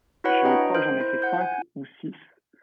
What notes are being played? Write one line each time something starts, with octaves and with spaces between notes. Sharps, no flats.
E4 F#4 B4 C#5 F#5 B5
D4 D#5 G5 A#5
A#4 C5
E4 C5
F#5 G6
G#5